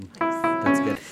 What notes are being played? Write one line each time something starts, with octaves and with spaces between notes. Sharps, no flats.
E4
E4
C#4